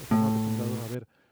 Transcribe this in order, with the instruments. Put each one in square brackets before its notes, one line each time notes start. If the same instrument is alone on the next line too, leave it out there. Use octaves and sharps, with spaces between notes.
[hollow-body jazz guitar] A2